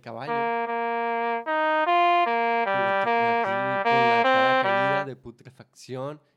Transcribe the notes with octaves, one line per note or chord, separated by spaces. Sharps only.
A#3
A#3
D#4
F4
A#3
G3
A#3
G3
A#3
C4
G3